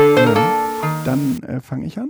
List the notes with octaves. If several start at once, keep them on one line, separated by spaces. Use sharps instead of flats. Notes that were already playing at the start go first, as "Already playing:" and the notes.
Already playing: D3 A4
C5
A#4
A#3 A4
D#3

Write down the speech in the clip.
Ja, dann äh, fange ich an.